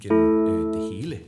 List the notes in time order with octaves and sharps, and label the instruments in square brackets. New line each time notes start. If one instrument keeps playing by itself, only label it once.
[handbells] A3 E4 A4